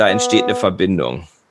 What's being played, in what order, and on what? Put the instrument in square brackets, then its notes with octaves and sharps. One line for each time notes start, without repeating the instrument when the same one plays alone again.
[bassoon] B3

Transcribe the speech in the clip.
da entsteht eine Verbindung.